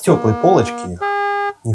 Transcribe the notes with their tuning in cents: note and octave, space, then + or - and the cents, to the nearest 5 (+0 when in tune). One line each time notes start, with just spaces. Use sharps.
A#3 +35
G#4 -40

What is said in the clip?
теплой полочки их? Не